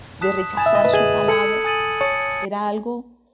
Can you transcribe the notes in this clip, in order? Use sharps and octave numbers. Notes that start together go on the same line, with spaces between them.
A5 D#6 F#6 B6 E7
G#5 B5 D#6 A6 E7
E5
D#5
B4
G#4 D#6 G#6 D#7 F#7
A4 A5 E6 G#6 C#7 F#7
G#5 D#6 A6 D#7 F#7
C#5 A5 D#6 A6 C#7